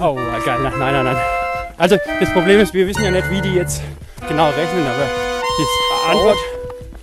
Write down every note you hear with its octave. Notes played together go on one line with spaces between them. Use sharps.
E4 D5 A#5
C5 E6
F5
D5
D#4 E5 G5
D2 D3 A#5 F#6 C7
B3 F4 B4 F#5
A#5 C6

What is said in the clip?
Oh, geil. Nein, nein, nein. Also das Problem ist, wir wissen ja nicht, wie die jetzt genau rechnen, aber die Antwort.